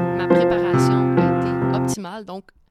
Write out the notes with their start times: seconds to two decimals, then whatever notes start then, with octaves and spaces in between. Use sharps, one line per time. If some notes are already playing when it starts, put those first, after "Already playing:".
Already playing: C3 F3
0.30 F3 C5
0.73 C3
1.17 F3
1.62 C3